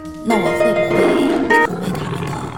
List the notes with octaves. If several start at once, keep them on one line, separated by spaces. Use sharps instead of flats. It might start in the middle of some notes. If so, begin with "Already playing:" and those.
Already playing: D#4
F4 A#4 F5
D#5
D#5
F5
F4 A#4 D#5
D#4 A#4